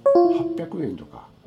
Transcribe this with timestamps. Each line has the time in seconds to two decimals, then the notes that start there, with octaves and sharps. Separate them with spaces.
0.06 C#5
0.15 F4
0.25 E4